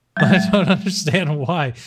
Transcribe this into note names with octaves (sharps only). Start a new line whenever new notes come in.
F#3 G#3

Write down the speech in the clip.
I don't understand why.